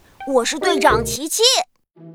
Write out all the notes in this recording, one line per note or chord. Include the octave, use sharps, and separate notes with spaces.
G5
D#4 G4 D#5 F5 G#6 C#7
C2 B2 D3 A3 A#4